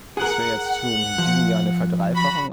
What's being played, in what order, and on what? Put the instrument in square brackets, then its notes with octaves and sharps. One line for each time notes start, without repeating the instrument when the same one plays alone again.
[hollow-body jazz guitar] G#4 A#4 [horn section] F#5
[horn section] F#5
[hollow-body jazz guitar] F3
[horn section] F#4 B5